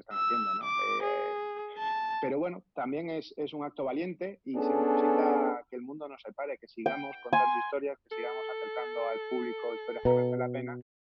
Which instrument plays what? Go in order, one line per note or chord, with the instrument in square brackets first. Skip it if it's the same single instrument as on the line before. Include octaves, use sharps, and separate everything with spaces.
[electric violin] E6
D6
G#4
A5
[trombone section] B3 C#4 D4 G#4 A4
[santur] G5
G#5 C6
[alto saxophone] A4
[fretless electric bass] B2 [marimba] B4 A#5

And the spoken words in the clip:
están haciendo, ¿no? Eh, pero bueno, también es, un acto valiente y se necesita que el mundo no se pare, que sigamos contando historias, que sigamos acercando al público historias que merecen la pena.